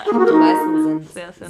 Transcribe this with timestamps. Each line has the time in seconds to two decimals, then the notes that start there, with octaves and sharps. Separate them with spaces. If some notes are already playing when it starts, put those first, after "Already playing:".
0.06 G#4
0.13 A#3
0.19 F#4
0.26 A#4
0.32 D#4